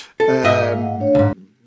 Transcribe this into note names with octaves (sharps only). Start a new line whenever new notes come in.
A4
G#2 D#5 E5
F5
F#5
D4 C#5 F5
C#2 G#2